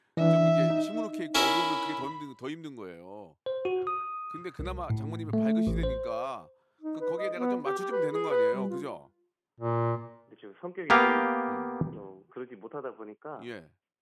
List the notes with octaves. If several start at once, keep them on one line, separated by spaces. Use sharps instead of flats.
E3 D4 E5
D#4
C#4 E4 A#4 B5
C5
F#4
D#6
C2
A2
A3
A1
C5
D#4
B4
D#5
B3
G4
G4
B4
G#4
B4
G3
F4
A#2
A#3 B3 G4 F5